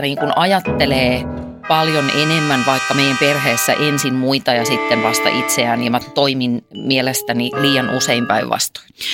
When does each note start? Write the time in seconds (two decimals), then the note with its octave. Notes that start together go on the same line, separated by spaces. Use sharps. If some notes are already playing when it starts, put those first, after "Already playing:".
0.17 E5 F#5 G#5 F#6
0.65 E1 D2 G#3 B4 D#7
1.65 G4 B4 D#5
4.55 D4 E4 A4
6.75 G#4 F#7
7.53 C#3 C5 D6 D#6 G#6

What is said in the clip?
niin kun ajattelee paljon enemmän vaikka meidän perheessä ensin muita ja sitten vasta itseään ja mä toimin mielestäni liian usein päinvastoin.